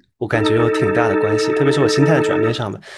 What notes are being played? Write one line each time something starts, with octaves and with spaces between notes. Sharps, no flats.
D#4 A4